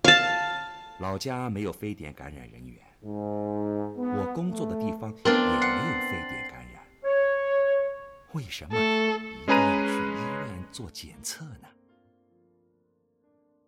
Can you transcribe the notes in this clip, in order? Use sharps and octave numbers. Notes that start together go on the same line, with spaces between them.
F5 A5
G#2
B3
A3
B3 C4 D4 F4 A#4 A6 F#7
F#5 C7
C#5
A3 A4
G#3 C#4 G#4 B4 A#5 D#7